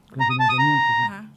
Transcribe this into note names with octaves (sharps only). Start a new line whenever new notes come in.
A#5
D#6
A5
D#6
A#5